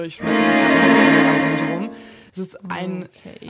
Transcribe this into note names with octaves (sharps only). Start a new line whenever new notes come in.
A3 A#3 C#4 D#4 F4